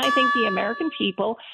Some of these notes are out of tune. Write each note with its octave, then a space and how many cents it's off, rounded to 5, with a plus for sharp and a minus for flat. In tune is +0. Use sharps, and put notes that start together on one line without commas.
D5 -40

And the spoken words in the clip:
I think the American people